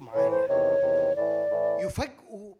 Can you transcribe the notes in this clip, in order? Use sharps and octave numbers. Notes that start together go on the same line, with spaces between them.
A2 E3 C#5
C5
E2 C3 D#3 C#5
E2 C3 D#3
A2 E3 D5
A2 E3